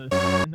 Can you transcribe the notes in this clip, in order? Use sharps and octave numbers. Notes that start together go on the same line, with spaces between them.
F#2 C#5